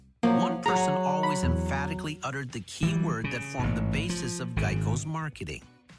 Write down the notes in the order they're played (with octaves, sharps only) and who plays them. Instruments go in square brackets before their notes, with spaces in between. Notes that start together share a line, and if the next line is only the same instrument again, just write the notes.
[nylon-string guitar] F3 F#3 [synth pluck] A#3
[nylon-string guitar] F#3 G#4 [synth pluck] A#5
[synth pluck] B5
E2
[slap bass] E3 F#3 G3
C#3
A1 G#2
F3
G#1 C#3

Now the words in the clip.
One person always emphatically uttered the key word that formed the basis of Geico's marketing